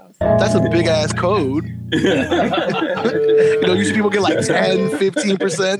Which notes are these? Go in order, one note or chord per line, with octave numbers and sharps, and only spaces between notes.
F2 A#2 G#3 D#5 E5
D3
D#3
G#2
C#4
A3
C4